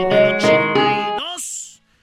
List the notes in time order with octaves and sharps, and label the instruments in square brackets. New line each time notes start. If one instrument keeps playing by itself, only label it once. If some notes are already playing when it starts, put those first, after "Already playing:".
Already playing: [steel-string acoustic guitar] F#3 [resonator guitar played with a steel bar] F#4
[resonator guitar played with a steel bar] G#3
[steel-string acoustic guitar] D#3 [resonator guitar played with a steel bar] G#3
[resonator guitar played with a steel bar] G#4